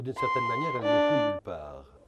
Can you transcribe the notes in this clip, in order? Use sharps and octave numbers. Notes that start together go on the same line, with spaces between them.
C6
D4 D5